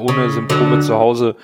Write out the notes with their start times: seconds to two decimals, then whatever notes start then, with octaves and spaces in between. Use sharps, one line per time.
0.08 C#3
0.50 D3 F#3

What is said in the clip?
ohne Symptome zu Hause